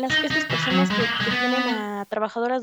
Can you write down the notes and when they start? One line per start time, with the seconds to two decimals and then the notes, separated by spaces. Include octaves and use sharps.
0.10 D#4
0.31 D#4
0.51 E3
0.71 F#3
0.91 G#3
1.01 A#3
1.21 G#3
1.31 B3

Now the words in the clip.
las, estas personas que, que, tienen a trabajadoras